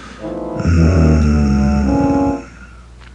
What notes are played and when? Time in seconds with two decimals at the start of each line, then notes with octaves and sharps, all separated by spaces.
0.20 E3 F3 A3 B3 D#4 C5
0.79 A#2 G3 A3 C#4 F#4 D#5
1.25 D3
1.83 E3 F3 A#3 C4 C#4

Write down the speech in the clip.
うん